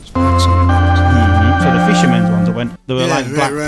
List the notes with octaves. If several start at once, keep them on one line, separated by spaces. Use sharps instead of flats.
F2 C4
D4 G5
F3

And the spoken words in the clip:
black sunglasses. No, hmm So the fishermen's ones that went, they were Yeah, like right, black right.